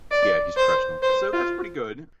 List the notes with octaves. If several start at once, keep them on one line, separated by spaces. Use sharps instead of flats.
D5
C5
C5
F4